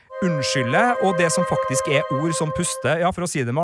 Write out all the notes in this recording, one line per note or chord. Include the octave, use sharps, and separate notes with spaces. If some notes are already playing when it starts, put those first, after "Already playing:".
C5 D#5 C6